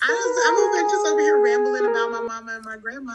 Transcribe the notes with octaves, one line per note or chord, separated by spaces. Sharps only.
A#4
B4
B4
A#4
G#4
G#4
A#4